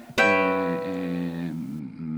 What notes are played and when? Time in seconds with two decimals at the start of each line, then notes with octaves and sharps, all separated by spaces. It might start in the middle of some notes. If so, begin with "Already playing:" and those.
0.18 B4 C#5 E5 G5